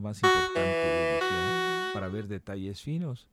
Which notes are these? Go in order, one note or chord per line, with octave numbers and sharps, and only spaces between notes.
F#4
E3
F#4